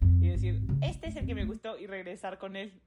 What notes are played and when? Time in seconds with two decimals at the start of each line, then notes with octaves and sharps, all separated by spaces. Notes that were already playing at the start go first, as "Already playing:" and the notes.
0.02 F2
0.34 G#1
0.69 C#3
0.88 E4
1.05 A3
1.21 F2
1.40 A3